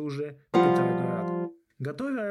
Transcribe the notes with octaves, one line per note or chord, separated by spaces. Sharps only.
F3 G3 F4 F#5